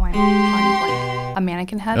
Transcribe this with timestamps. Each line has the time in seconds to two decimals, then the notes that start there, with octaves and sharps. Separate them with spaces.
0.14 G#3 G4 C6
0.88 B2